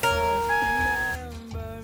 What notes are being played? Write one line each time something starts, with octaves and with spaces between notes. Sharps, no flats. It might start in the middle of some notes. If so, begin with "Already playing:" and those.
A#4 C#5
G#5 G#6